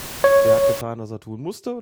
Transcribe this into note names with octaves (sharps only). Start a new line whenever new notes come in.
C#5